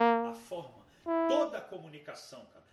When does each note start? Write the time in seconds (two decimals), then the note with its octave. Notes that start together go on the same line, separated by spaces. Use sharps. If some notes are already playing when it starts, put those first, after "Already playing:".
Already playing: A#3
1.07 E4